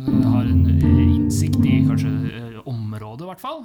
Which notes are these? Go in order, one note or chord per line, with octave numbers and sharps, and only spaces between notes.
D4
A2 A3 C4
F2 D3
F2 C3 A#3 D4
G2 D3
G2 D3 C4
A#3
A3 C4
G2 D3